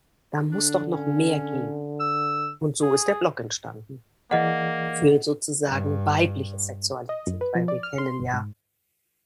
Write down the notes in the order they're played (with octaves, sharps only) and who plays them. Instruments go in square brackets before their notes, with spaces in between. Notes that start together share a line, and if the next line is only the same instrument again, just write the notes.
[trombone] D3 [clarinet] D4
[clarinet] C#4
E6
[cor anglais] G#4
[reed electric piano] E3 G#4 D5 [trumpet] A#3 [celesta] D#5 F#5
[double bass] G2
[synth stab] D#5
F#2
B4
F3
D5
F6
C6
G1
G#2